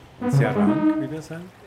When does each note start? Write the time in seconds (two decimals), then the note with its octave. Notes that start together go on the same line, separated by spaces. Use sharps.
0.21 B3
0.33 C#3
0.44 B3
0.55 G#3
0.67 D#4